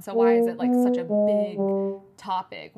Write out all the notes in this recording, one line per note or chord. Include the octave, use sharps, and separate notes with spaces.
A#3
B3
G#3
G3